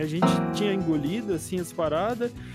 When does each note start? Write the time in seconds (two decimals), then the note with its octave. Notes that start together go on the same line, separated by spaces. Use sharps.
0.22 E3 F#3 A#3 C4